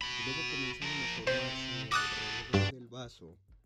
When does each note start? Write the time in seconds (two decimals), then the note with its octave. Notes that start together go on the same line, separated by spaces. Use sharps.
0.01 F#4 B5
0.82 F3 A#4
1.27 C3 C5
1.92 F#4 A4 D6 D#6 F#6
2.54 G2 D4